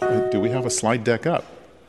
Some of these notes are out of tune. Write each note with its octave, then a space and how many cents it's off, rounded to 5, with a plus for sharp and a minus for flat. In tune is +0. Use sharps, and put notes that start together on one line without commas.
F#4 +0 D#5 +15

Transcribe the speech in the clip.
Do we have a slide deck up?